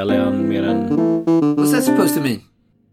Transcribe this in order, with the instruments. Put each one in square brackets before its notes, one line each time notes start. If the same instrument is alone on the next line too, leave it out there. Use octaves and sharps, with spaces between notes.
[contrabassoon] A#2 [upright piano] C4
[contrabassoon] E3
[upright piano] A#3
[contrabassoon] D3
[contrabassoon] E3 [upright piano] A3
[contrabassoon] E3
D3
D3
[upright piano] C4
[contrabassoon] C3 [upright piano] D4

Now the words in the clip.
Eller är han mer en... What's that supposed to mean?